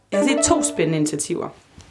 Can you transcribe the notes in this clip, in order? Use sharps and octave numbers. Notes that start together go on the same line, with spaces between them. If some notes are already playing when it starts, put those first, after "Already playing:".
D5
D4
A#4
E5
D4